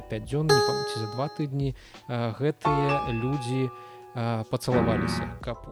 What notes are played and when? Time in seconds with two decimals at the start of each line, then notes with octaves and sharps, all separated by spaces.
0.49 G#4
2.65 F4 A4 A5 C#6
2.89 G#5 D6 E7
4.71 E2 G2 A#2 F#3